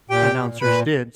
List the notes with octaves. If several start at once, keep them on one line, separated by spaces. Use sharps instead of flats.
A#2 G4 G5
A#2
A#2 B4 B5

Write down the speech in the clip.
announcers did.